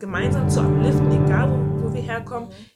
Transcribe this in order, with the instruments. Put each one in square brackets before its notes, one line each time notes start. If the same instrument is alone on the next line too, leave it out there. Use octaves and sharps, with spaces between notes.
[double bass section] F1 F#2 A2 D3 G3